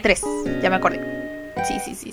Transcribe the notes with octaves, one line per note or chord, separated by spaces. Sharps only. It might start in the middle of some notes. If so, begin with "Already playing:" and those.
D4 G#4 B5
B2 C#4 D#5
B4 F#5 G5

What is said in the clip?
tres, ya me acordé. Sí, sí, sí,